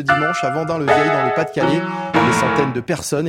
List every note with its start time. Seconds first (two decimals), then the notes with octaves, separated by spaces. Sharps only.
0.08 F5 D6 E6 F#6 A6
0.88 G#4 A4 D#5 E5 F#5
1.61 E3 F#3
2.14 F1 A2 E3 A#3 A#4